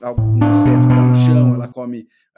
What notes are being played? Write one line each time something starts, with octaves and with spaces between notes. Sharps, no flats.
A2
D4
B2
B2